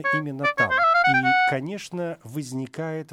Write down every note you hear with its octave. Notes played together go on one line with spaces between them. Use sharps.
C#5
D5
C#5
C5
F5
E5
F5
F#5
G5
F#5